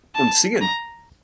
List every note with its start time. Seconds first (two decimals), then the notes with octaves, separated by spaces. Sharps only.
0.15 A5
0.61 A#5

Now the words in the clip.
und singen